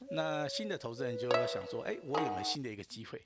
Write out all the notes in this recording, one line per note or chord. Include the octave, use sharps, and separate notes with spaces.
C#5
B4
C#5 E5
D#3 G#4 F#5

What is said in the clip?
那新的投资人就要想说，哎，我有没有新的一个机会？